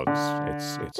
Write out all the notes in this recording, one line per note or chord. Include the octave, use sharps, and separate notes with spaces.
D3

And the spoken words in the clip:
it's it's it's